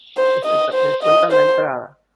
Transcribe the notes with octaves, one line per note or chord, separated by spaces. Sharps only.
C5
D#5
C5
D#5
C5